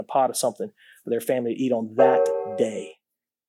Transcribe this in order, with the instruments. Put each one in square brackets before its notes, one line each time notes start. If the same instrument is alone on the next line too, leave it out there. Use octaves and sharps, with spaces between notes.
[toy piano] G4 A#4 C#5 F#5 A5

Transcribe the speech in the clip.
a pot of something for their family to eat on that day.